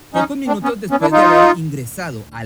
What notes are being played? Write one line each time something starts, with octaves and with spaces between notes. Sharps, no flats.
C#4 D#4
C4 D4
B3 C#4
B3 C#4
D4 E4
D#4 F4